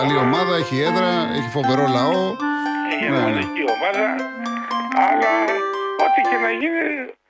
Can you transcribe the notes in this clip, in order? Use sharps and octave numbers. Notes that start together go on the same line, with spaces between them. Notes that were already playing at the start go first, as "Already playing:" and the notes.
Already playing: A4
F4 G4
F4
C5
A#3 A4
F4
F4
C4 G5
E5
C5
D4 D6
G5
E5
F4
E4
D4 C5
D6
G5
C4 E5
C5
A#3
D6
A#3 C6
C4
G5
D4
D5
E4
G4 D5
C6
G5
F4 D5